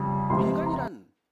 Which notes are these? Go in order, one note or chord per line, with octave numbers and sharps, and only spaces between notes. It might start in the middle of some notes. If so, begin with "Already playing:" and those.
Already playing: F2 C#3 G3
C#2 C3 F3 C4 C6
A#5